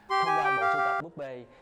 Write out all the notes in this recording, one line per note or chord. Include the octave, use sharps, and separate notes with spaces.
G4 C6
G4 G#5
G4 G5
G4 F5
G4